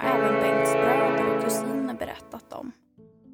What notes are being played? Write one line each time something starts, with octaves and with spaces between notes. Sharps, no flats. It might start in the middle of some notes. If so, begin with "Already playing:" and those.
C#3 E3 A3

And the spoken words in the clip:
även Bengts bröder och kusiner berättat om.